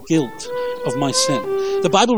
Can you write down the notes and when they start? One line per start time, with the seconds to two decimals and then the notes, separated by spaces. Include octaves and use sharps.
0.15 A4
0.48 B4
0.81 B4
1.14 C5
1.48 G4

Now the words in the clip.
guilt of my sin. The Bible